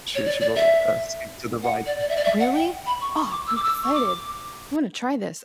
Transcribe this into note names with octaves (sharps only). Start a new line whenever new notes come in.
C#5
D5
D5
E5
F#5
D5
D5
E5
D5
E5
F#5
G5
B5
C#6
C#6
D6
E6
D6
E6
C#6
D6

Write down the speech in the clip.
She she will uh, skip to the right. Really? Oh, I'm excited. I want to try this.